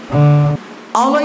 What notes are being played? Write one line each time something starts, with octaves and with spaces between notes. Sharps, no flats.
D3